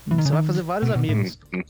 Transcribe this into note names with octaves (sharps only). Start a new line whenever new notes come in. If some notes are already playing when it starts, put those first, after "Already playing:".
E3
D#3
C#3
D#3
B2
B2
A2